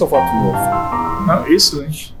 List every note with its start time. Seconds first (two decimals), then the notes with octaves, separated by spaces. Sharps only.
0.14 F2 G5 A#5
0.33 C3 E3
0.53 G2 F5 A5
0.72 E3 C6 E6
0.91 E2 A#5 D6
1.05 C6 E6
1.11 E3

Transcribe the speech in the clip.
é o fato novo. Excelente.